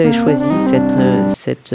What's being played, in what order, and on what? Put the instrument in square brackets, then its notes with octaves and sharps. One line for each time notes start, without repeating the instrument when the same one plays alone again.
[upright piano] C3 [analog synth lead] A#3
[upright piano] C4 [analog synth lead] D4
[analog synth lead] D4
[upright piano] G3 [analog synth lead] D#4
[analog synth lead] C4
[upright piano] C3 [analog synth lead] D4
[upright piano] G3